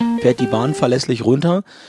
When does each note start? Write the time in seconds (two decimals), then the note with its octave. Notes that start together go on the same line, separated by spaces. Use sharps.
0.01 A#3
0.18 A#4
0.39 G4